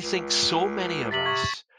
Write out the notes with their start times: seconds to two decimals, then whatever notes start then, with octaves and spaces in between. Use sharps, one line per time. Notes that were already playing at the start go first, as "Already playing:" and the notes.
0.02 C#2
1.11 C3 A6 B6 F#7
1.25 C#6 G#6 B6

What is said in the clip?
think so many of us